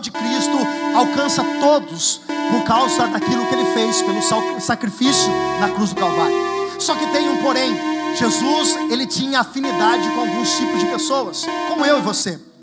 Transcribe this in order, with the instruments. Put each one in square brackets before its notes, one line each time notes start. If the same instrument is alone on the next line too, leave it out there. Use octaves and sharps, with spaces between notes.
[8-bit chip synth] D4 E4
D4 E4
D#4 F4
E4 F#4
E4 F#4
F4 G4
D#4 F4
D#4 F4
E4
D#4 F4
C4 D4